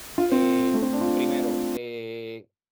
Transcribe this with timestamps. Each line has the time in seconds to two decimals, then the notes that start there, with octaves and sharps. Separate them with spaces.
0.18 F4
0.32 C4
0.74 A3
0.82 C4
0.93 D4
1.01 F4